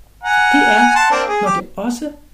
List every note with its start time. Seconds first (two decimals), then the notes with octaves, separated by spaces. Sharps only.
0.23 F#5 G#5 A#5
0.95 F#5 A5 C6
1.11 A#3 C4 D4
1.27 G#4
1.45 G4 D6